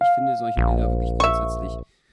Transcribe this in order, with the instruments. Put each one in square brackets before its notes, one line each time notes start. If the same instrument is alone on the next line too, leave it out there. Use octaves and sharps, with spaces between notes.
[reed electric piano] F5
[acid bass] A#1
[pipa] E5 C#6